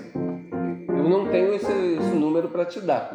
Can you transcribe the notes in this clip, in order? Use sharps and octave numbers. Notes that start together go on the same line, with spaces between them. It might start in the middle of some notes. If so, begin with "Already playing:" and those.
D3 F3 C4 D#4
F3 C4 F4 A#4
F3 G#3 D4 F4
A#3 D#4 A#4
A#3 D4 G#4 C5
G3 A#3 F4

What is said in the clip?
É, eu não tenho esse, esse número para te dar.